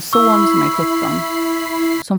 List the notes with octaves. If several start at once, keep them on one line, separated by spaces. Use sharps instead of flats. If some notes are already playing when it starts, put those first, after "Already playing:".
E4 B5 C#6 E6 C7